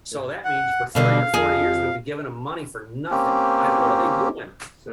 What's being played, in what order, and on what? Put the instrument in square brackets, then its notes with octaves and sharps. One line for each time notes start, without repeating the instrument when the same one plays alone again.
[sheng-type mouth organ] F#5
[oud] B2 D3 G3 [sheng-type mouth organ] F5
[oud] F2 G#4
[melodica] A#3 C4 C#4 G4